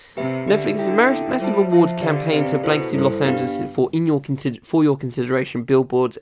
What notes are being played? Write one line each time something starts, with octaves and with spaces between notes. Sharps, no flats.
C3 G4 B4 E5
D3 G4 B4 E5
D3 E4 A4 E5 G5
E4 A4 E5 G5
G3 F4 C5 E5 A5
F3 F4 C5 E5 A5
D3 G4 B4 D5 F5
C3 G4 B4 D5 F5
B2 E4 A4 C5
G2 E4 A4 C5
B3 D4 G4 B4 F5